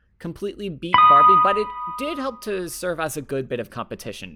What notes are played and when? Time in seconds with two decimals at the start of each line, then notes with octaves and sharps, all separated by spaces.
0.94 B5 D#6